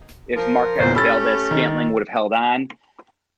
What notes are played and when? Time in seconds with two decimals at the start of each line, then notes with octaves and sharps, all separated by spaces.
0.36 F3 A#4
0.79 G1 E2 A#2 A#3 C5
0.95 A3 C#4 G4 B5 E6 A6
1.51 D#3